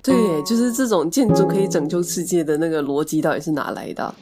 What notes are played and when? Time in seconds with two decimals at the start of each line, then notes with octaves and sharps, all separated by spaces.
0.10 F#3
1.29 E3 F3 C#4 G#4